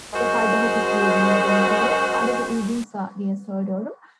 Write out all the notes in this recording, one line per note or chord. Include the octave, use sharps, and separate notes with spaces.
F#2 G#3 F#4 A#4 C5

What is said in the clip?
sefer daha çok gerilim nedeni oluyor. Sadece uygunsa diye söylüyorum.